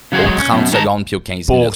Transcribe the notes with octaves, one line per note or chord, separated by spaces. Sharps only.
C#3 F#3 F#4 G#4 C5
F#3 G#3 C#5
C#4
F#2 B2
D#3 G#3 A5 A#5